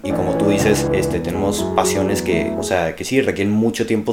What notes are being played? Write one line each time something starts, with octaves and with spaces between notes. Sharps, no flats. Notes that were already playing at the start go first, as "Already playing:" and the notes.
C#4
A1 D4
C#4
E3
D4
C#2 D4
E3
E2
G#3
F#2 E4
G#4
F#3 G#4
D4
E2 F#4
A3 E4
G#4